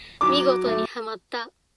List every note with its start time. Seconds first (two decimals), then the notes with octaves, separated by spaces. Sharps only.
0.21 F#3 D6
0.66 A3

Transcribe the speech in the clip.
見事にはまった。